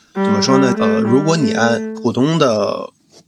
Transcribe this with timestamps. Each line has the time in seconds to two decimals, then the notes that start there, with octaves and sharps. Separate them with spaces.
0.16 G3
0.47 G3
0.77 A3
1.08 G3
1.38 A3